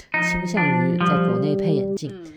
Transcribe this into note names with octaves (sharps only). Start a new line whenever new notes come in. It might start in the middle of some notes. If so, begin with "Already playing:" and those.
F3 D#4
F3 D4
F3 G3